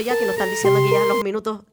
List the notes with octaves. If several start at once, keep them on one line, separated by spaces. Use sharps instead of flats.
A#4 A5
A4 A#5
G4 C6
A#4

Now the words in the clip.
ya, que nos están diciendo que ya los minutos